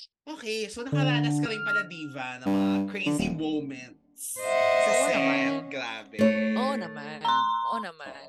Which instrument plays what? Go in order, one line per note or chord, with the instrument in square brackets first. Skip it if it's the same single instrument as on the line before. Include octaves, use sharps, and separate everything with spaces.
[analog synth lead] D3
F6
[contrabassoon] G2
D3
D#1
[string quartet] C5 D#5 E5 F#5
C#4
[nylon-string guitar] A3 C#5
[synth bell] A#5 C6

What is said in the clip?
Okay, so nakaranas ka rin pala, Diva, ng mga crazy moments sa Oo set. naman. Grabe. Oo naman. Oo naman.